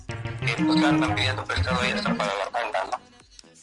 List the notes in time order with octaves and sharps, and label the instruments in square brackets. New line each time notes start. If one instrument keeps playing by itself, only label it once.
[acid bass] A#2
A#2
C3
[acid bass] F3 [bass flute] D#4
[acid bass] F3
D#3
G#2
F2
F3
G#3
G#3
[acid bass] F3 [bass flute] A#3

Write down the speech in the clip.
que pues andan pidiendo prestado ahí hasta para la tanda, ¿no?